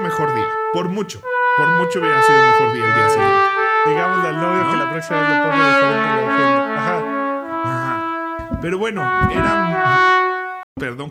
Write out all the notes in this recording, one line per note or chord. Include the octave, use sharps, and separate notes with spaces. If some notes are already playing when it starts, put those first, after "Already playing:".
Already playing: A4
B4
A4
A4
G4
A4
F#4
E4
D4
C#4
A3
C#4
A3
C#4
E4
F#4
E4
F#4